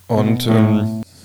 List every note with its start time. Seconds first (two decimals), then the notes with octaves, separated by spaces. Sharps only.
0.16 B2
0.48 A2